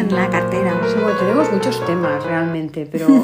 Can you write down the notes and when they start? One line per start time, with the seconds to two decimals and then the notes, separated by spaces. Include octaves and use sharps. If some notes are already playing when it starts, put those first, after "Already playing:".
Already playing: F#3
0.12 A#2 C5
0.33 A#2 C5
0.55 F#3 C5
0.69 B4
0.76 A3
0.83 A#4
0.97 G#3 B4
1.08 C#5
1.18 B2 C5
1.29 A#4
1.39 G#3 A4
1.61 B2 A4
1.82 G#2 C#5
2.03 G#2 C5
2.24 E3 B4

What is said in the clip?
en la cartera. Sí, bueno, tenemos muchos temas realmente, pero